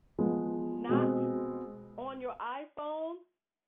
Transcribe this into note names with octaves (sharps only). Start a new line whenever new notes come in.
F3 G#3 B3
B2 G#3 C4